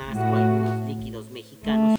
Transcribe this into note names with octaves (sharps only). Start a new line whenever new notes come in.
A2 A3 F#4
A3